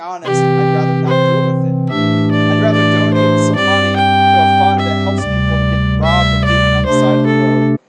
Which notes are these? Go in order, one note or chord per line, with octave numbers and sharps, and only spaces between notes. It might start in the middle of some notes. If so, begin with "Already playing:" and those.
C3 E3 C4 G4
C5
A2 E3 A3 D4 G4 E5
D5
D5
C5
G2 G3 C4 G4 D5
G5
E5
D2 C3 G3 D5
E5
D5
C3 A3 D4 G4 C5
A4